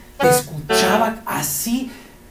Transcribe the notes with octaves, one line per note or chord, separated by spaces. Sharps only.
C#4
B3
A2 F#3 A3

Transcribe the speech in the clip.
te escuchaba así,